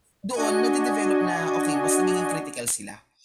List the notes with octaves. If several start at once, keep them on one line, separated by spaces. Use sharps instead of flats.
D4 F#4 D#5 G#5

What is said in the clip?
doon nade-develop na, okay, mas nagiging critical sila.